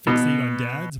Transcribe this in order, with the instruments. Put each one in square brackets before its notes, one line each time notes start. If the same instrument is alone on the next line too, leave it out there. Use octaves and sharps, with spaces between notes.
[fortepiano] B2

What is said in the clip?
fixate on dads?